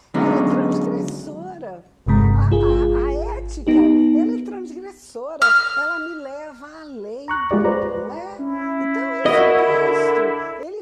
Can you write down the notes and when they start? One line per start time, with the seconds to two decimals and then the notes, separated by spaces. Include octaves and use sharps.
0.14 D3 F#3 G#3 B3 C#4 D#4
2.06 G1 G2 C3 G#3 A#5
2.51 G#1 F4 G#4
3.67 B3 D#4 G4
5.42 F6
7.28 A#5 C#6 F#6
7.51 G#3 F4 G4 D5
7.65 B4 C5 D5 A#5
8.39 C#4 E4
9.26 F#4 A#4 D#5
9.67 D3